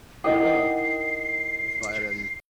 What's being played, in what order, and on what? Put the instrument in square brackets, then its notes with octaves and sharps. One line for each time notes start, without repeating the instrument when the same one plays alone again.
[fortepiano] D#4 D#5 D#6 [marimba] E4 A#4 F#5 [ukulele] G5 [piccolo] C7